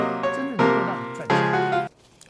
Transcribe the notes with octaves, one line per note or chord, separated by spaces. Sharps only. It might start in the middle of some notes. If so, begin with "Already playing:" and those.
Already playing: C3 F#3 A#3 D#5
C#5
C3 F3 A#3 A#4
C#3 F3 G#3 G#4
F#4
F4